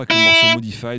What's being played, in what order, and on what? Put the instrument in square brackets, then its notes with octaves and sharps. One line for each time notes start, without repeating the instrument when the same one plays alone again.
[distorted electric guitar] E4